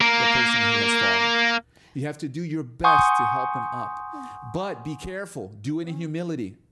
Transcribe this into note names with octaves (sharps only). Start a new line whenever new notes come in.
A#3 A#4
F#5 G#5 C6 C#6 D#6 G6